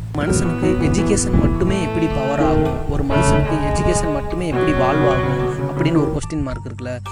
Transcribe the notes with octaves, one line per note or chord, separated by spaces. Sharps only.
F#3 B3
E3
F#3
E3
E3
E3
A3
D#3
C#3 A3
G#3
B2 F#3
B2
C#3
B2
C#3
B2
C#3
C#3
E3
D#3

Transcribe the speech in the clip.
மனுஷனுக்கு எஜுகேஷன் மட்டுமே எப்படி பவர் ஆகும்? ஒரு மனுஷனுக்கு எஜுகேஷன் மட்டுமே எப்படி வால்வ் ஆகும் அப்படின்னு ஒரு கொஸ்டின் மார்க் இருக்குல்ல.